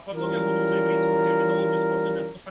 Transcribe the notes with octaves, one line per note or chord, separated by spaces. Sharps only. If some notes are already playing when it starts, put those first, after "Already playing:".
E3 G3 C#4 F4 A#4